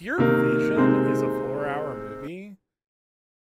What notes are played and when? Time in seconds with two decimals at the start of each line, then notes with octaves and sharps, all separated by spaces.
0.18 C3 D#3 A#3 D#4
0.76 C3 G#3 C4 D#4